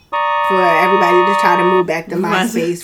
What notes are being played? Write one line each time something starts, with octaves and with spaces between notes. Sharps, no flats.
D5 A#5 C#6 D#6